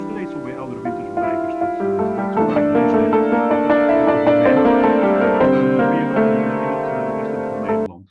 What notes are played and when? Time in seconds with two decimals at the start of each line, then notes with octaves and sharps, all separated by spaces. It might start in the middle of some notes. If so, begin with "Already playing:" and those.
Already playing: E3 G3 D4
0.85 F4
1.17 F4
1.23 E4
1.61 F4
1.80 G3 G4
1.99 A3 A4
2.18 G3 G4
2.36 E3 A3 A#3 D4 A4
2.56 D4 D5
2.75 A#3 A#4
2.94 A3 A4
3.13 A3 A4
3.32 A#3 A#4
3.51 D4 D5
3.70 D4 D5
3.89 E4 E5
4.07 D4 D5
4.27 D4 D5
4.45 C4 C5
4.57 A4
4.65 A#3 A#4
4.83 A3 A4
5.02 G3 G4
5.21 A#3 A#4
5.40 D3 G3 C4 C5
5.79 A#3 A#4
6.16 A3 A4
7.69 A3 A4